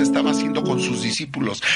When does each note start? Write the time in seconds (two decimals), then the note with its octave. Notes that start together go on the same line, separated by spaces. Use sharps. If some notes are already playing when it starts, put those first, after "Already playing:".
Already playing: A3 C4 C#4
0.24 A3
0.62 F#3